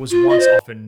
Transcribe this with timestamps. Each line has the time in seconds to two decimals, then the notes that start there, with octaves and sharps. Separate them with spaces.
0.10 F4
0.29 D#5
0.39 C5